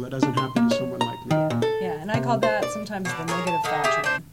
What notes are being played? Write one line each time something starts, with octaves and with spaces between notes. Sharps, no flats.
D4
C6
A#3
C#5
A#5
D#3
A#2
A4
C3
C5
D5
B2 D4
G#4 A#4 B4 C#5
A5
D3 D#4 A#4
G4 G#4 E5 G#5
D4 C5